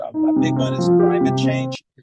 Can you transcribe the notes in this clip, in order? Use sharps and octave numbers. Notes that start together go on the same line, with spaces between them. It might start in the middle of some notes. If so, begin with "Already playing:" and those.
D#4
C3
C4
F3
G4
C3
C4